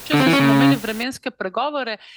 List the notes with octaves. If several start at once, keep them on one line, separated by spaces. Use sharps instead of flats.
D3
C4
E3
C#4
C#3